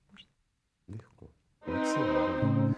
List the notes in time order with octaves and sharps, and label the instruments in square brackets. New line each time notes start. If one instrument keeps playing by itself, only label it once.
[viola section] C4 D#4 C5 [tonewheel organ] B4
[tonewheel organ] A2 C#3